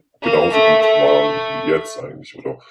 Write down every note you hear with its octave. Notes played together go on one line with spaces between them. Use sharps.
A#3
A3
A3